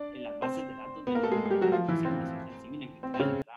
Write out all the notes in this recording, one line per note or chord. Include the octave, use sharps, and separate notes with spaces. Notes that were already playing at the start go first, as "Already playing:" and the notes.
Already playing: D4 D5
C4 C5
B3 B4
A#3 A#4
A3 A4
G#3 G#4
G#4
G3 G4
F#3 F#4
F3 F4
E3 E4
C4
C4
C4
C#3 C#4